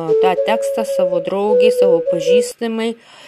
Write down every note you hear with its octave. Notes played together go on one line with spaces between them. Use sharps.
A4
C#5
B4
B4
C#5
B4